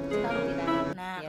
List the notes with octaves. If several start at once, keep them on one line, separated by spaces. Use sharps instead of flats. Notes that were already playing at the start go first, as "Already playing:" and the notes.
Already playing: F2 C#3 E3 C#4
G#3 G#4
A#3 A#4
E4 E5